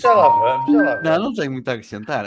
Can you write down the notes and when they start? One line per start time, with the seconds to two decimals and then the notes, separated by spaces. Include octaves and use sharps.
0.05 C6
0.23 A#5
0.68 D4
0.79 G6